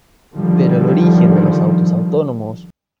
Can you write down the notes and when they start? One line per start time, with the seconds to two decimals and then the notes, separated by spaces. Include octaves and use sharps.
0.36 D3 D#3 F3 G3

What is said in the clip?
Pero el origen de los autos autónomos